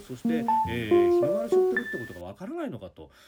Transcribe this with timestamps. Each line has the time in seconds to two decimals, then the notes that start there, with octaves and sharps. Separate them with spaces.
0.25 A#3
0.48 A5
0.65 F2
0.91 F4
1.23 D5
1.52 F#4
1.77 A6